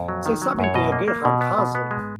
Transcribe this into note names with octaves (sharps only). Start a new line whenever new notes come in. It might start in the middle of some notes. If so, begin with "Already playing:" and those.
Already playing: F2
F#3
D#3
F#3
F#2
C#5
B2 D#5
A#3
A#3
B2
B3
B2
B3
G#3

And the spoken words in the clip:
vocês sabem quem é Gerhard Hazel?